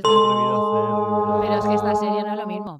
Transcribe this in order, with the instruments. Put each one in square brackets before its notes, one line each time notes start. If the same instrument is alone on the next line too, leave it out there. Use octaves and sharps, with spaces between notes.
[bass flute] G#3 [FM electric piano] A4 [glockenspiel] C6